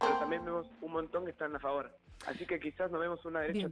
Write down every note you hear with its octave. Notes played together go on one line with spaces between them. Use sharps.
A3 A#3 C4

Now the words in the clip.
pero también vemos un montón que están a favor. Así que quizás no vemos una derecha Bien.